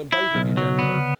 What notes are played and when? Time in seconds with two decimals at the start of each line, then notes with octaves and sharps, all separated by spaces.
0.12 E4
0.34 B1 C#3
0.49 C#3
0.57 F#3
0.64 C#3
0.79 D3 B3
0.94 C#3